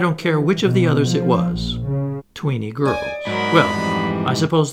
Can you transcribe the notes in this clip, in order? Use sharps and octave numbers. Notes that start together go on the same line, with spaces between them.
E3
B2
F3
A#1
C#3
D5 D#5 G#5
G#2 F#3 B3 D#4 A#4 B5
F2 E3 G3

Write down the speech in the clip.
don't care which of the others it was. Tweeny gurgles. Well, I suppose